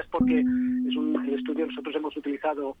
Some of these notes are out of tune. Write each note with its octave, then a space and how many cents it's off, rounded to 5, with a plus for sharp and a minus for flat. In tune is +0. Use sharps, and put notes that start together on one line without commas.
B3 +35